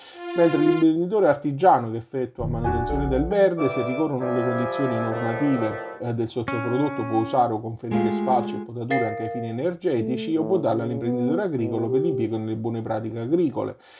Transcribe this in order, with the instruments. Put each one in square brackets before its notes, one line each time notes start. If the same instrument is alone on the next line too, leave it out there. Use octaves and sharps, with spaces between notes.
[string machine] F4
[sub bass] D1 [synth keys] F#2 B2 D#3
[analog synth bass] E2 [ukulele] D4 F#4 G#5
[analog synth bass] A#1 [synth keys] A4 D5 F#5
[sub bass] F3
[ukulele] G5
[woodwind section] D2 G2 G3 E5 D6
F3 G3 E5 G#5
A2 D#3 F3 G3 A3
[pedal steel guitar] C#4
[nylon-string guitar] G#3 A3 F4 G4
[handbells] A#4 F5 A6 C7
[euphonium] A3
A2
C#3
B3
B2
G4